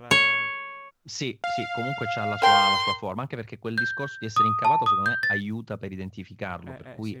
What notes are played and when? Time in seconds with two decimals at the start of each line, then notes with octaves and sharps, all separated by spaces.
0.11 C#5
1.44 F5
2.42 A#4 G5 C6
3.78 G6
4.36 D#6
4.65 A5
4.86 D#6
5.06 G6
5.23 A6